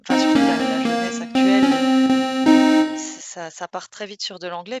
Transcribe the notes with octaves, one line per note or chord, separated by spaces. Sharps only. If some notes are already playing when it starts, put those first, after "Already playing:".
C4 D#4
A#3 C#4
C4
A#3
C4
C#4
C4
C4
C4 D#4